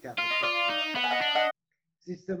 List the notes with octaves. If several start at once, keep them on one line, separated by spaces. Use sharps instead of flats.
F4 F5
D#5
F4 D5 F5
D#4
B3 F#5
G#5
D#5 F#5
D4
D#5 F#5